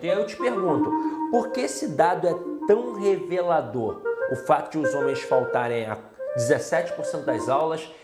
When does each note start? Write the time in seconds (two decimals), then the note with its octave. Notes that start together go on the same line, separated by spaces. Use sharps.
0.08 D5
0.40 F4
0.56 G4
0.67 D#4
0.73 D4
0.80 D#4
0.91 D#4
1.03 D#4
1.19 D#4
1.34 C5
1.51 C5
1.99 A#4
2.15 G4
2.30 F4
2.46 D4
2.61 D#4
2.78 F4
3.88 G4
4.05 A#4
4.21 C5
4.84 C5
5.00 A#4
5.32 A#4
5.48 A#4
6.19 C5
6.27 D5
6.75 C5
6.90 D5
7.06 C5
7.26 D#4
7.38 F4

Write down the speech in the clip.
E aí eu te pergunto, por que esse dado é tão revelador? O fato de os homens faltarem a 17% das aulas